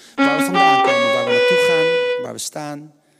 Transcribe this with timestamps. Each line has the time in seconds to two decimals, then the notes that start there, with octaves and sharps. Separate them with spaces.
0.18 C#4
0.54 G4
0.86 C#5
1.28 B4